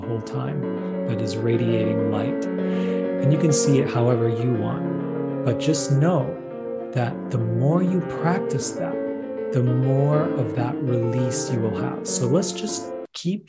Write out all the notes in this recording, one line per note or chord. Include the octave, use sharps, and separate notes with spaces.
A2
A3
A3
F#3
A2
F#3
C#4
C3
A3
A3
F3
C#4
A#3
A2
C#4
A3
F#3
F#3
A#3
C#4
F#3
C4
A#3
A#3
A2
A2
F4
A#3
F4
F4
F3
C#3
A2
A#3
C#3
C4
C#4
C#4
C3
D#3
C4
C4
F4
A#3
C4
F4
F#3
A2
F3
F3
C#4
D#3
C3
C3
A#3
A#3
A3
A2
C#4
A3
A3
C4
A3
A3
D#4
C4
A3
A2
D#3
D#3
D#3
D#3
C4
A4
C3
D#3
F#3
A3
D#4
A#3
F#3
A4
F4
F4
A2
C4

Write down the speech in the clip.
whole time, that is radiating light. And you can see it however you want. But just know that the more you practice that, the more of that release you will have. So let's just keep